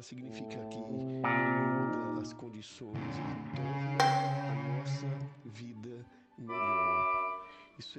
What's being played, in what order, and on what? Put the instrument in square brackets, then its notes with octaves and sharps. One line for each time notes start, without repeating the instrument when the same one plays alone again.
[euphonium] A2
C3
[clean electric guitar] A#2
[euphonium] D#4
[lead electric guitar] A#2 D3
C#3
[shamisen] C4
[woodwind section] F#2 E5 B5 D6